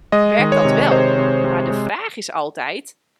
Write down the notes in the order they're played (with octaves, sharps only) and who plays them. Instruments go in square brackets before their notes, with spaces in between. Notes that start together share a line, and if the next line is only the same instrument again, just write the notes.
[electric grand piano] G#3 D#5
D#3
C#5
C3
C3 C5
C3
C3
G#3